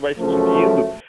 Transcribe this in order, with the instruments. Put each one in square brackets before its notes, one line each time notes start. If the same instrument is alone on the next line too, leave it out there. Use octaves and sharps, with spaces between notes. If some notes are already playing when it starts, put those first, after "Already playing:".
[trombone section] F#2 C#3 F3 A3